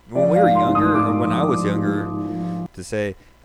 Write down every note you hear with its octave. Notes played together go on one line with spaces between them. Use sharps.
F3 D5
F5
G#2
C6
G#2
D#6
G#2 D6
F3
F3
G#2
G#2
F3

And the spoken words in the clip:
When we were younger, or when I was younger, to say,